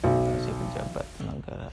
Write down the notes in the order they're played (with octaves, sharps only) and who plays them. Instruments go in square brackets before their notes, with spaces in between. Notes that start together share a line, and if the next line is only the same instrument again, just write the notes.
[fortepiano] B1